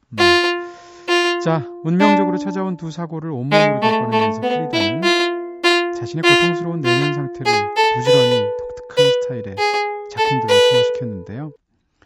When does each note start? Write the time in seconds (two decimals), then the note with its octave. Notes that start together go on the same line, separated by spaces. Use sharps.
0.18 F4
1.08 F4
2.00 D4
3.51 G#3
3.82 A3
4.12 A3
4.42 B3
4.73 E4
5.03 F4
5.64 F4
6.24 F4
6.85 F4
7.46 G#4
7.76 A4
8.06 B4
8.97 B4
9.58 G#4
10.18 A4
10.49 B4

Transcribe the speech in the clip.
네. 자, 운명적으로 찾아온 두 사고를 온몸으로 겪어내면서 프리다는 자신의 고통스러운 내면 상태를 부지런히 독특한 스타일의 작품들로 승화시켰는데요.